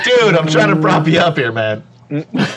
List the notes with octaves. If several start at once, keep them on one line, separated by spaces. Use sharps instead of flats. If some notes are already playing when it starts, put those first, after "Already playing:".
D#3